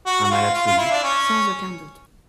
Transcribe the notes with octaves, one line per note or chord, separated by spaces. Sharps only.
F#4
F#4
F4
F4
F4
E4
D4
C#4